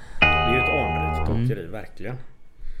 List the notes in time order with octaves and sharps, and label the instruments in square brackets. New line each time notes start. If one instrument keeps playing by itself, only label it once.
[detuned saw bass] D#2 [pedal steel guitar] G#4 D#5 F#5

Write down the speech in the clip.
Det är ju ett anrikt Mm. åkeri verkligen.